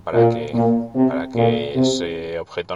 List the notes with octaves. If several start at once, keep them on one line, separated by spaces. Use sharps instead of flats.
A#2
A#2
C3
A#2
C3